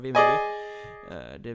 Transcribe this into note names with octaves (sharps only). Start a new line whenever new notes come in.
G#4 D5 D#5 G#5